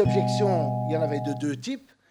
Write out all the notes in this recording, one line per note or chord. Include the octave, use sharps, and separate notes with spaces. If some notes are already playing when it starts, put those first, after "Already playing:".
B2 G3 D#5 F#5 G#5